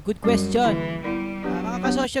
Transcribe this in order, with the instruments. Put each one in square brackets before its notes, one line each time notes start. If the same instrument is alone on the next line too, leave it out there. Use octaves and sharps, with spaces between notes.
[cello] F#2 [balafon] G3 C#4 F#4
[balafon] D3 A#3 E4 [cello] E3
[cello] G3 [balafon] B3 E4 A#4 D5
[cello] F#3 [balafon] B3 D4 G4 B4 D5
[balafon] B3 D4 G4 C#5